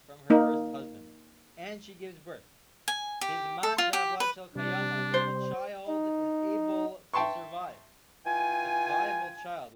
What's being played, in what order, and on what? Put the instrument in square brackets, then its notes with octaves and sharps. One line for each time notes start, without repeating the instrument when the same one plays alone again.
[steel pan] A#3 D#4
[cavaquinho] G#5
G4
A4
F4
G4
B4
[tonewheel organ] C3 G3 [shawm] D4
[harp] C5
[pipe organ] D#4
[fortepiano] E5 G5 A5 C6 C#6
[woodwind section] E3 F4 G5 G#5